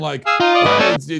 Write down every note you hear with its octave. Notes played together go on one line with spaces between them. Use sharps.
G#4 F5 E6
D#4 F4
D5 D#5
G#2 B4
A3 A#3 C#4 D5